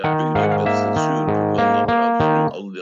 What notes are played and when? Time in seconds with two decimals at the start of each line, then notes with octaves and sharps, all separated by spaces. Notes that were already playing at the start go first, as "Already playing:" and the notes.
0.04 D#3 F#5
0.35 G#2 F5
0.43 F#5
0.51 F5
0.66 A#3 E5
0.96 D#3
1.28 G#2
1.58 A#3
1.88 A#3
2.20 D#3